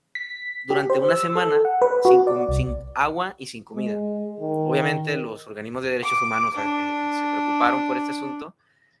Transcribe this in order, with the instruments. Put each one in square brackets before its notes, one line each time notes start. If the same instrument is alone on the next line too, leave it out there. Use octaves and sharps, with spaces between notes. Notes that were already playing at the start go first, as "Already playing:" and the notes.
[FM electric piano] B6
G4
C5
E6
A4
F#5
B4
F#4
D5
C2
[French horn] G#3
D#3
[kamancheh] D6
D4